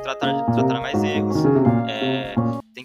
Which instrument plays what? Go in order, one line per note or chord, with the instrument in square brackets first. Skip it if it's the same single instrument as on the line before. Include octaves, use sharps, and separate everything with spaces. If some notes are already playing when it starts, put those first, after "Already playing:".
Already playing: [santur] G#4 D#5
[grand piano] C#3 [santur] A#3
[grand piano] A#2
[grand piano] C3 [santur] A#4
[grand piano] G#2 [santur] F#3
[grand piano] G#2
[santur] C#4
[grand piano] D#3
C#3
C3
[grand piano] A#2 [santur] F5
[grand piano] C3 [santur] F5
[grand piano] A#2 [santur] C#4